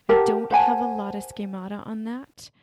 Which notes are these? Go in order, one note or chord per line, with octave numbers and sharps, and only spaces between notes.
G4 A#4 F#5 A5
C5 F#5 G#5 A5